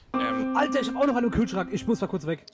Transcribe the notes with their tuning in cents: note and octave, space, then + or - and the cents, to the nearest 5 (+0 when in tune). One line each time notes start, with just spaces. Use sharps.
C4 -5 D6 +0